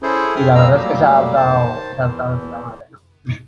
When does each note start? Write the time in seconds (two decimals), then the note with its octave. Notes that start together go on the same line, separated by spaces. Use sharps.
0.03 C#4 E4 G#4 A4 C5
0.36 E5 G5 D#6 F6
0.55 F3 G3 A#3 C4 A#5 E6
0.73 F#3 G3 A3 A#3 G4
1.35 D#3 C5 A5
2.02 E2